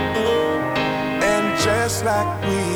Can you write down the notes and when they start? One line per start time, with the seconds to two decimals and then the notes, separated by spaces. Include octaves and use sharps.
0.15 A3
0.24 A#3 D4
1.20 E4
2.14 F4